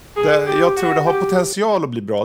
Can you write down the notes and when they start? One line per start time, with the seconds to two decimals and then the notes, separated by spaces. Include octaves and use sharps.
0.16 G#4
0.47 G4
0.76 F#4
1.06 G4